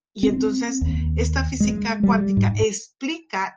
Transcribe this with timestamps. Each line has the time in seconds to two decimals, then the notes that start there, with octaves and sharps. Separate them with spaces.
0.23 C4
0.81 D#2
1.60 G#3
2.03 G3
2.37 G#2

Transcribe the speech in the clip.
Y entonces, esta física cuántica explica